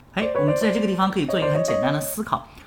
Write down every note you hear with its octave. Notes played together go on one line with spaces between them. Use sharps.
C5 D5
B4 C#5
C5 D5
C5 D5
C#5 D#5
C5 D5
C#5 D#5
C#5 D#5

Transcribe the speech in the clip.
哎，我们在这个地方可以做一个很简单的思考。